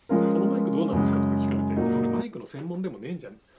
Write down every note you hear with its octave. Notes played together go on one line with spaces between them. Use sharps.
F3 G#3 C#4 F4 A#4
F#2 C#3 G#3
A#2 F#3 A#3 D#4